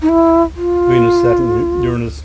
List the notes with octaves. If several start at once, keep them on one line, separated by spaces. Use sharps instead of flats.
D#4
E4
F4